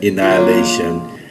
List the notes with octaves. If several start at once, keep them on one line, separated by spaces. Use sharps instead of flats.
F4
F#3
A#3
F4
G#3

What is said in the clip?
annihilation,